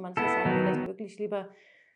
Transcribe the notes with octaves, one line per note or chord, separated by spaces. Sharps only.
B3 E4 A4
D#3 F#3 B3 D#4